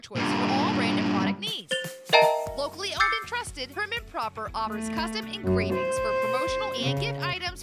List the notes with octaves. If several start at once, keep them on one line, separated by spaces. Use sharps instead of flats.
G2 A#2
C5 A6 F7 G7
A#4 D#5 E5 G5 A5 A#5
D6 E6 G6 A6 C7 C#7
A3
F#2
C5
C#3